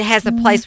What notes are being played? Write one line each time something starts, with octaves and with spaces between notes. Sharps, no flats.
A#3